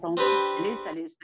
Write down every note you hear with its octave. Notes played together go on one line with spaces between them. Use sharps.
C4 D4 G4 B4